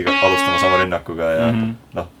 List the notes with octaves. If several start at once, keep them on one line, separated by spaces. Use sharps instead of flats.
C#4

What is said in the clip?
iga, alustama sama rünnakuga ja mm -hmm.